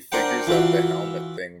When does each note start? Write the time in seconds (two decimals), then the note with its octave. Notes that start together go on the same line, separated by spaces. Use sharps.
0.12 D4 A#4 C5 F#5 G5
0.47 E3 F4 F#4 E5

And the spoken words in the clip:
figures out the helmet thing